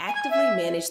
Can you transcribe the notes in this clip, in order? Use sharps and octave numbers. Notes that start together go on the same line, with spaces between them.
G#5
G#6
G#5
E5